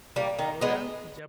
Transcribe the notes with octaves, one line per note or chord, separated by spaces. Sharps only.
G3 A#3
D#3
G#3 B3